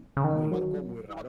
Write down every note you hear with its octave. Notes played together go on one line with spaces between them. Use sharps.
C#3
D#3
F#3